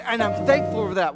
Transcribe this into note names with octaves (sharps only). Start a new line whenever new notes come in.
G2 D#5 F5
D#3 F#3
G2 D#5 F5
D#3 F#3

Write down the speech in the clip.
And I'm thankful for that.